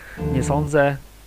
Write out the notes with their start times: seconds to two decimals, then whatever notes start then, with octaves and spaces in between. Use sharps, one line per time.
0.17 D#2 D3 F3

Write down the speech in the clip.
Nie sądzę.